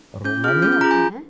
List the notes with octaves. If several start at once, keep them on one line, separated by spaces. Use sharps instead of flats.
C#4 G6
F4 G#4 F6
C#4 G6
G6
F4 G#4 A#5
G#5